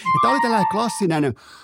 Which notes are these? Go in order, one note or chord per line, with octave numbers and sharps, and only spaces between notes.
C6
D6
A#5
A#5
A5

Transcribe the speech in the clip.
Ja tämä oli tällainen klassinen